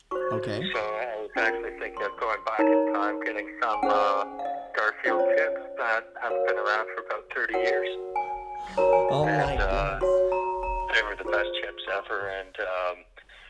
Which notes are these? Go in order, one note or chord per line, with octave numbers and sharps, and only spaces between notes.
F#4 C5 C#6
C#6
C#4 F4 A#4
C6
D#4 A#4 C#5 A#5
G#5
C#4 G#4 C5 F#5
F5
D#5
C#4 F4 C5 D#5
C#5
D#5
F#4 A#4 C#5 F5
F#4 A#4 C#5 F#5
G#5
F#4 A#4 C#5 A#5
G#5
D#5
F5
F#5
F#4 C#5 C6
A#5
A#5
F4 G#4 C5
C6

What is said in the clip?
Okay. So I was actually thinking of going back in time, getting some uh, Garfield chips that haven't been around for about 30 years. Oh And, my uh. They were the best chips ever, and um,